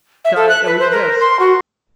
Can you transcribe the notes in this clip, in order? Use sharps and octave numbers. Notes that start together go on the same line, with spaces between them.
E5
A4
F#6
B4
C5
A#4
C6
F#4